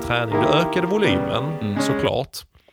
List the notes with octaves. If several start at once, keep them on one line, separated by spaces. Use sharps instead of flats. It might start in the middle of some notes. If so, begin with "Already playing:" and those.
Already playing: A#3 E4 G4
D#3 A#3 E4 G4
C#3 G3 B3
C#3 G#3 C#4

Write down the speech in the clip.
träning, du ökade volymen såklart.